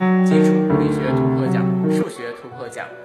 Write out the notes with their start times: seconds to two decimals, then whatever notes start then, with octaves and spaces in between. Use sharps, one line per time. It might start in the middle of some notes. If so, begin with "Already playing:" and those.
Already playing: F#3
0.31 D#3
0.70 D2
1.07 C3
1.46 F#3
1.84 D#3